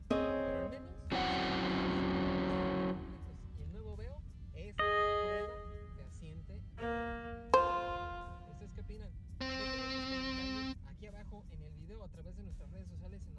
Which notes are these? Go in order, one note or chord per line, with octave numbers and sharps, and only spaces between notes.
C4 G#4 C#5 D#5
F#3 C4 C#4 E4 C5 F#5
G#4 D#5
A#3
F4 C5
C4